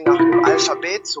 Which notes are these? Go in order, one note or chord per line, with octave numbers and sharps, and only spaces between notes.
F4
E4
F4
G4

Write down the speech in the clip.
nach einem Alphabet zu